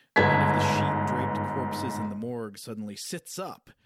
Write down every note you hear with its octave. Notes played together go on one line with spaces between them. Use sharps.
G1 G#2 B4 A5 G#6 B6